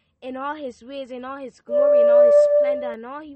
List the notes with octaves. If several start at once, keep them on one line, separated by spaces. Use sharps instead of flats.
D5